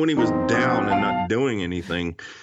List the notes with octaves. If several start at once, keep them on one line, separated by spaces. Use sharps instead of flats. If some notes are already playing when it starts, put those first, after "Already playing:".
E2 C4 D#4 D#5 A#5
A#1 B2
B1 F5 A5